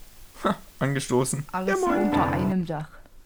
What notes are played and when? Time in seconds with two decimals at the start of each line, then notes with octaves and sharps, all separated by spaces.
1.87 B3 D4
2.11 C2 F2 D3 E4 B4 A5